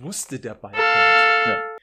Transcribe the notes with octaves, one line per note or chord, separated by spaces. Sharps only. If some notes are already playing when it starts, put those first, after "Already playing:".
A4 F5